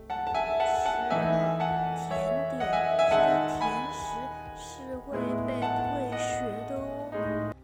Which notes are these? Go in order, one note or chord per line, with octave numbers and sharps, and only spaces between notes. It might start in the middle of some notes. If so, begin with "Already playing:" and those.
Already playing: A3
F#5 A5
A5
E5 G#5
F#5 A5
F#5 A5
E3 A3 D#4 E5 G#5
F#5 A5
C#5 E5
D#5 F#5
E5 G#5
E5 G#5
D#3 G#3 D#4 F#5 A5
G#5 B5
A2 G#3 B3 E4
F#5 A5
D#5 F#5
A2 G#3 D#4